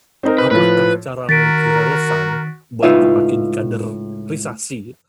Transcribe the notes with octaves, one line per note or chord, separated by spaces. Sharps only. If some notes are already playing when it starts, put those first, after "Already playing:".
C4 D#4 A#4
B4
A2 F3 B4
D#3 F#4 A#4 A6 B6 D7
C#2 A2 D#4 F4 B4 E5